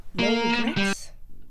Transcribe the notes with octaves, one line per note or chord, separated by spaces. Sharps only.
A#3
G3